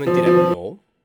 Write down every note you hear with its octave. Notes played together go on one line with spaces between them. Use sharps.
F3
F3